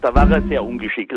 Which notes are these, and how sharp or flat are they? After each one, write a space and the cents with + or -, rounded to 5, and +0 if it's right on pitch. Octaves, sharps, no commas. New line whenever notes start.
G3 +0 F4 -5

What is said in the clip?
Da war er sehr ungeschickt.